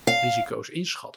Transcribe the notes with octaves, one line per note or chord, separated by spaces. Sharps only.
F5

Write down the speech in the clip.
risico's inschat.